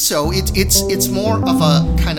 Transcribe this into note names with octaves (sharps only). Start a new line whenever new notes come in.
C#2
D#1
G3
B2
G2
C4
E3
B1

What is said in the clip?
so. It's it's it's more of a kind